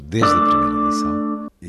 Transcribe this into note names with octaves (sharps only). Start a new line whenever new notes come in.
A3 D4 D5